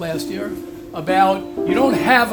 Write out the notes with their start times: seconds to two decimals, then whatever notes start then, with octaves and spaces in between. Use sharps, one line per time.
0.13 D4 F4
0.26 E4
0.38 D4 F4
0.49 D4 F4
0.61 D4
1.09 D4 F4
1.57 E4 G4
1.68 D4 F4
1.80 E4
1.92 D4 F4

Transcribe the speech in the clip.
last year, about you don't have